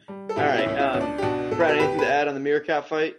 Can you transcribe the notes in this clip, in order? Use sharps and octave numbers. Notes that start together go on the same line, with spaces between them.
G3
A4
B2 E4 G4
C#4 E4
C#2
C#4 E4
C#2 C#4
D4
G4
B2 D4 F#4
B2 A4
B4
F#4 A4
C#2 G4 B4
B4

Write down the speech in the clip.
All right, Yeah. um, Brad. Anything to add on the Meerkat fight?